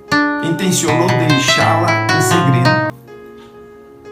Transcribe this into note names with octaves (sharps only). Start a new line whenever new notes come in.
D4
B2
B2
C5
E5
A2
E4
F#4
F3
D#4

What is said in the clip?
intencionou deixá-la em segredo.